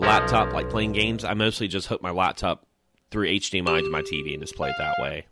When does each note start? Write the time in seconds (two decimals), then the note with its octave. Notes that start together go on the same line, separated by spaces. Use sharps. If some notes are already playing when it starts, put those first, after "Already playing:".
0.02 B1 F3 C#4 A#4 A5
3.67 G4
4.62 F5